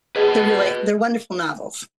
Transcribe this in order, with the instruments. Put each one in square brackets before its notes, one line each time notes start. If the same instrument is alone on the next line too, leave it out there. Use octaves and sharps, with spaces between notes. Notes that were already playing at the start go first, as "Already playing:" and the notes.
[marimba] G#4 [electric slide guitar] B4 D#5 A5